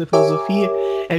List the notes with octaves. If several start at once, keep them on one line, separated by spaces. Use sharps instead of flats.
G4 A#4 C#5 E5 G#5 D6